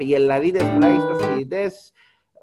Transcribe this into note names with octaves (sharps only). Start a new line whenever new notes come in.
D2 A2 G3 D4 A4
D#3 E3 B4
G#3 A3 G4